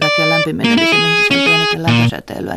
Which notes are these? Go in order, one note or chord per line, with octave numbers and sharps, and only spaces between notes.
D5
A#3
E4
G#4
C#4
G#4
A#2